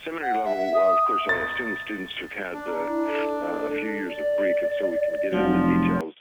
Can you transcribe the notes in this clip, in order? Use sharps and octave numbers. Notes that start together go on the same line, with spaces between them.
F#5
E5
D#6
A6
D4
A#5
E4
A4
D5
F1 F3 F#3